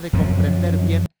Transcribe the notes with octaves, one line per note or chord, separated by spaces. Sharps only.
F#2 F3 F#3